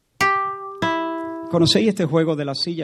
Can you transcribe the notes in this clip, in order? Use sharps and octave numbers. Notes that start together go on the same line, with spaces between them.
G4
E4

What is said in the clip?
¿Conocéis este juego de la silla?